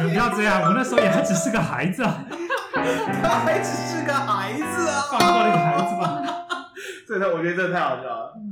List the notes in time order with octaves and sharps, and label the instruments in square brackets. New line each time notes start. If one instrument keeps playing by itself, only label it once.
[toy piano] A4 F#5
F#4
D5 D#5
D6 E6
[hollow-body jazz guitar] D5 E5
[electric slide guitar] E2 C#4 F#4 B4 D#5
A2 C#3 G3 C4 G4
A#2 A3 B3 A#5
B2 D4 F4 G4
G2 B3 F#4
[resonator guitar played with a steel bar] F4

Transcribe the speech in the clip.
你不要这样，我那时候也还只是个孩子啊，他还只是个孩子啊，放过那个孩子吧。真的，我觉得真的太好笑了，